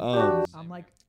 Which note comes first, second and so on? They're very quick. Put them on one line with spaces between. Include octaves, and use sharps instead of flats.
G4 D4 F#4